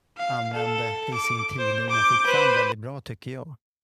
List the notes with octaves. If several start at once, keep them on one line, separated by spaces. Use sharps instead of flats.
F5
A4
D6
C5
D6 G6
B4 C5